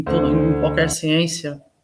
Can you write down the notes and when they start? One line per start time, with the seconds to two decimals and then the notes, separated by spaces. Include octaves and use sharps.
0.06 D2 D3 C5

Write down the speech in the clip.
todo, em qualquer ciência,